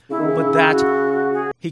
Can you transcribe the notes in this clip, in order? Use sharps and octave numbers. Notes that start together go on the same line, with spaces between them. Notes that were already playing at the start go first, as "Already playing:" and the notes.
C#3 E4
D#3
C#3
F#4
G#4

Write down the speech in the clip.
but that he